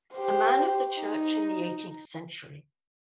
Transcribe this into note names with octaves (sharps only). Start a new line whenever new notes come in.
G4 C5
D#4